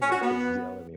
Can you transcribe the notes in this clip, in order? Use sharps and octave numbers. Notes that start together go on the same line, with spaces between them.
C#4
F#4
B3